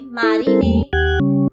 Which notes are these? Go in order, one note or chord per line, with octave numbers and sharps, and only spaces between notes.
E4 A4
G3 C4 E4 A4 A#4 C5
E2 G3 A3 A#3
D#2 G4 F#5 G5 F#6 G#6
C#3 G3 C#4